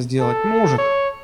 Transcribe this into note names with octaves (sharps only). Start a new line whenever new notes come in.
A4
C#5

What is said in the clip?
сделать? Может.